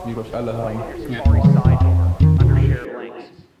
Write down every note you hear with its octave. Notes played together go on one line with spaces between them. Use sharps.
D#2 G#2
C#3 E3 G3
E2 A#2 D#3
F2
F2 D#3
D2 A#2